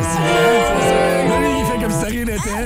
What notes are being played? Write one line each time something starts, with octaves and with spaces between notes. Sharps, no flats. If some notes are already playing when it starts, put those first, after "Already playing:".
Already playing: E3
F4 A#4 D5 F5
F3 A3 C4 G4
A3 E4 A4 E5
E3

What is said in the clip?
aussi, hein, Ah, c'est oui, ça. oui, oui. Là, lui, il fait comme si rien n'était,